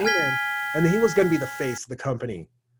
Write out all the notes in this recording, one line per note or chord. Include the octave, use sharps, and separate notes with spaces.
G#5 F6 G#6 B6 G7